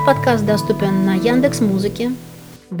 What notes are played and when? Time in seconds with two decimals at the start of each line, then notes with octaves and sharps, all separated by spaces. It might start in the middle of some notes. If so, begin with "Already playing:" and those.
Already playing: D3 A3 D4 B5
0.14 A2
0.46 E3 B3
0.80 E3 A6
1.13 A3 D4
1.47 B2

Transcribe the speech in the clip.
подкаст доступен на Яндекс Музыке, в